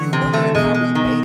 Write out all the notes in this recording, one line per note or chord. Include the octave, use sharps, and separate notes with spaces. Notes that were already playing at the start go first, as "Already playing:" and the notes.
Already playing: D3 E3
C3
A3
B2 G#3
G#3
D#3